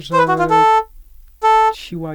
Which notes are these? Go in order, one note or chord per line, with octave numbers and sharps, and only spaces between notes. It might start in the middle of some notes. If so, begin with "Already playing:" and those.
C5
B4
F#4
F4
A4
A4